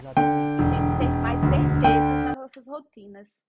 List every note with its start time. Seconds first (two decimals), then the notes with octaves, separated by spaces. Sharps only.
0.17 D3 G5
0.59 E1
1.00 E1
1.43 D2
1.84 D3 G5